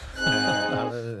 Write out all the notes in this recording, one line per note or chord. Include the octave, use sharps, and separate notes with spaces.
C4 D#4 G#4 F#6